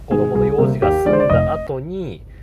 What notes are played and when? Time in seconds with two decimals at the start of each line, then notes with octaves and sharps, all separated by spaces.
0.11 G#2 D#3 G#3 G#4
0.34 C2 G#4
0.58 C3 G3 A#3
0.82 D#2 G4
1.06 D3 G#3 D5
1.13 C5
1.20 D5
1.30 F1 D#5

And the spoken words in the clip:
供の用事が済んだ後に、